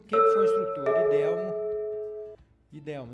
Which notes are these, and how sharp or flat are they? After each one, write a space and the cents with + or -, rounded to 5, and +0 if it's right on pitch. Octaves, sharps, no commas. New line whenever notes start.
A4 +25 C#5 +0 E6 +0
G#4 +35 E5 -25